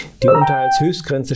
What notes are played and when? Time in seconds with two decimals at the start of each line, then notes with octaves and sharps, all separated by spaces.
0.21 C5
0.28 E6
0.35 A#5
0.41 G5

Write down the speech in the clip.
die Unterhaltshöchstgrenze